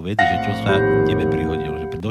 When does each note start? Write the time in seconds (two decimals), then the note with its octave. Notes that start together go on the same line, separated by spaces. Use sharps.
0.19 A#1 F2 A2 F5 F#5 A#6
0.69 D#2 G4 B5 G6